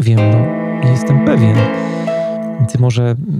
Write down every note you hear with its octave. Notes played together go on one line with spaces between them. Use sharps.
E3 A3 D#4 G4 C5
C#4 A#4 C5
E5